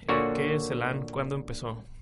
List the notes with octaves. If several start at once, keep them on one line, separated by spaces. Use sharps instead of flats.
A#2 D3 A#3 F#4 C#5